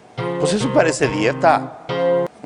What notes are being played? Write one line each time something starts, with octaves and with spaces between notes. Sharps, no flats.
C#3 F3
C3 D#3
C3 D#3
C#3 F3